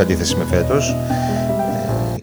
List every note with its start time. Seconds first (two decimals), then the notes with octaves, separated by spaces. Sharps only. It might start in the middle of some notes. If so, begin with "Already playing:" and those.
Already playing: G#3 B4
0.11 E2
0.30 B2 B4
0.40 B4
0.50 E1 C#5
0.60 D#5
0.69 E2 E5
0.81 E5
0.89 B2 D#5
1.10 B2 G5
1.16 E5
1.22 G5
1.29 G#3
1.36 E5
1.49 G3 E5
1.59 G5
1.69 A#2 E5
1.88 A#1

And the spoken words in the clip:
αντίθεση με φέτος. Ε,